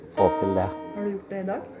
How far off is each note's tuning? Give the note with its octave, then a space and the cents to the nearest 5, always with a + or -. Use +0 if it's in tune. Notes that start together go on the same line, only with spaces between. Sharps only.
D#4 +5 A#4 -25